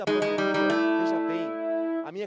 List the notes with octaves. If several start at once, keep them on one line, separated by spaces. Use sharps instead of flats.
G#3 D#4
G#3
G3
G3
A3 E4